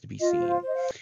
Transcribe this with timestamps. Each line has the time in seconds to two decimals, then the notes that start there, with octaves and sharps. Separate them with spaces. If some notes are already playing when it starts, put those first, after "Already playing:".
0.20 F4 D#5
0.41 C5
0.47 F5
0.61 C5
0.67 D#5
0.75 F5